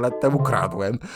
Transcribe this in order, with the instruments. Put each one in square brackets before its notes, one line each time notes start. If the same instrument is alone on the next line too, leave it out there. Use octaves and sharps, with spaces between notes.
[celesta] D#4 F#4 A4 D#5 A5
[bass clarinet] D#3
[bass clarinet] C#3 [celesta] C5 E5 C6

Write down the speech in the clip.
lat temu kradłem.